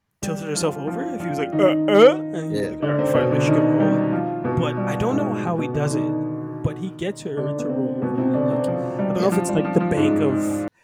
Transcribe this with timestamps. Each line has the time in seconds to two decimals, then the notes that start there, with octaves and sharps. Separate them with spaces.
0.22 G3 G4
0.55 F3 F4
0.87 F3 F4
1.20 F3 F4
1.52 D#3 D#4
2.82 D3 D4
2.98 C3 C4
3.15 B2 B3
3.31 D3 D4
3.47 D#3 D#4
3.80 G3 G4
4.12 F3 F4
4.44 B2 B3
4.77 G3
5.09 G#2 G#3
5.58 B2 B3
5.74 D3 D4
5.90 D#3 D#4
7.37 D3 D4
7.59 B3
7.69 C3 C4
8.02 B2 B3
8.18 C3 C4
8.34 D3 D4
8.51 C3 C4
8.67 F3
8.99 G3
9.32 F3
9.49 G3
9.65 F3
9.80 F3
9.97 G#2 G#3
10.29 G#2 G#3